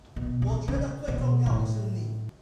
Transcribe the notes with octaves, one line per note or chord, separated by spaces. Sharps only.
B2
C3
C#3
B2
A2